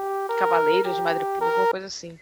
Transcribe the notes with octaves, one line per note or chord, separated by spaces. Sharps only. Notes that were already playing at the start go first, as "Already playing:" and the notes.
Already playing: G4
A#4
G4
A#4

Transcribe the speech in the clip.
Cavaleiros de Madripoor, alguma coisa assim.